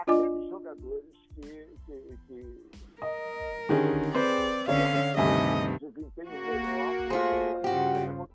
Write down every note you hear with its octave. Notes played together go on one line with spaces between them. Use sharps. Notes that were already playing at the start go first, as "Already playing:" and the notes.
D4 F4 D5 D#5 G#5 D6
A#4 D#5
D3 D#3 C#4 G4 G#4
C4 B4 C5 D5
D3 C#4 C#5 D5 F5
D2 G2 C3 D#3 G4 D#5 E5 G#5
A#3 F#4
A3 F4 G#4 C5
G2 C#3 F#4 G4